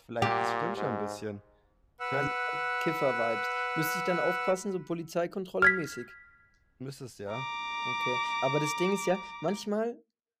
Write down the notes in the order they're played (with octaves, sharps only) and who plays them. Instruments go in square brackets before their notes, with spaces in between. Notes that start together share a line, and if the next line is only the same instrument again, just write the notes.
[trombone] A#2 [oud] G4
[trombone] G#2
[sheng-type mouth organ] B4 F#5 E6
[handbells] F6 G#6 B6
[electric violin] A#5 D6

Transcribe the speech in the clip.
Vielleicht, das stimmt schon 'n bisschen. Also, Kiffer-Vibes. Müsste ich dann aufpassen, so Polizeikontrolle mäßig? Müsstest, ja. Okay. Aber das Ding ist ja, manchmal